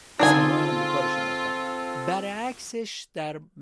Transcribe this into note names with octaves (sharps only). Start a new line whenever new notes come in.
D3 C4 D4 D#4 F4 G#4 A4 G#5